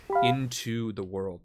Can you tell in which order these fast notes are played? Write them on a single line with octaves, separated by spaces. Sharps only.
G4 B5 F5